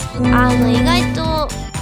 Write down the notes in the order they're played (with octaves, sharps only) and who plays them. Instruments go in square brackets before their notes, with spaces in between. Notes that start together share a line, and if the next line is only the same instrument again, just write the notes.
[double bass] A2 B3